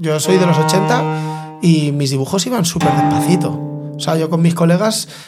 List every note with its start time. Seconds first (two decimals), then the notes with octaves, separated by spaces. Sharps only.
0.25 D#3
2.80 D3 D#3 G3 G#3 C4 D4